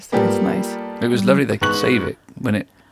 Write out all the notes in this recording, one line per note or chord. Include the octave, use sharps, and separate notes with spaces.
G3 A#3 B3 F4 G4 A4
G#2 B3 C#6 F#6 F#7